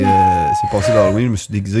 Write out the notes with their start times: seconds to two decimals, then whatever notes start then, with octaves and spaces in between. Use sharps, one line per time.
0.05 G#5
0.82 D#5